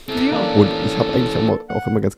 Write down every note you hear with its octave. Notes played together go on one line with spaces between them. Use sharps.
C4 E4 A4
E3 A#3 C#4 D4
F#5